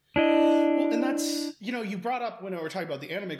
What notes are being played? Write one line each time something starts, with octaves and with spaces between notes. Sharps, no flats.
D4 E4 D#5